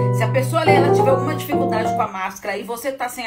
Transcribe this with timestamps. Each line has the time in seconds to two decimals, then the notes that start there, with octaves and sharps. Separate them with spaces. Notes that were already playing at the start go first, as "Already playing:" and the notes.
Already playing: B2 G3 B3 B4 B5
0.66 A#2 F3 G#3 B3 G4 G5
0.77 F4 F5
0.88 G4 G5
0.98 G#4 G#5
1.09 F#4 F#5
1.52 A2 F#3 A#3 F4 F5
1.75 E5
1.85 F5